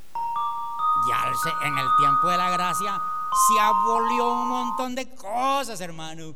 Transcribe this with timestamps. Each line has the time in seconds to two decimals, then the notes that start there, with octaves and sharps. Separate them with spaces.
0.15 A#5
0.36 D6
0.58 D6
0.79 D#6
1.43 F#6
1.74 D6
1.87 D#6
1.99 D6
3.32 C6
3.64 A#5
3.95 A5